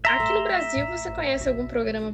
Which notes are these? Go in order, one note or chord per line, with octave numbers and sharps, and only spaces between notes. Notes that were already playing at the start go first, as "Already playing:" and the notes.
E5 A#5 C6